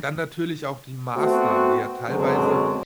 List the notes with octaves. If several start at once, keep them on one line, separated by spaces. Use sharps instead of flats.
A3 B3 C4 F#4
F#2 B2 D3 F#3 G#3 C4